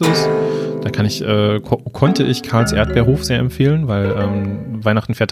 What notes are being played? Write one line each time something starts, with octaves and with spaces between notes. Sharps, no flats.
C3 D#3 E3 G#3 A3 B3
B3 C#4 G#4 A4 E5
D2 D#3 G#3 G#4
F#4 C#5
A#4 B4
A3 C5 D5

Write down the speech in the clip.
ist. Da kann ich, äh, ko konnte ich Karls Erdbeerhof sehr empfehlen, weil ähm, Weihnachten fährt